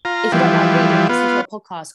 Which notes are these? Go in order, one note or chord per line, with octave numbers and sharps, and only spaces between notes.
F4 A#5
E3 F3 G3
B3 F4